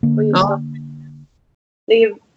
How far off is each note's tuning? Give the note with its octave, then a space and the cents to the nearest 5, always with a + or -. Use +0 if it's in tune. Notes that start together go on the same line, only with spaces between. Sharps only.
D3 +0 A#3 +0